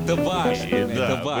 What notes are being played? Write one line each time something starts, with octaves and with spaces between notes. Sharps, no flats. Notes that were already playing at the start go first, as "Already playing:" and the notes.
Already playing: E2
D4
E2
B3
G2 B3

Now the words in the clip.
это ваш, понимаете, да, это ваш.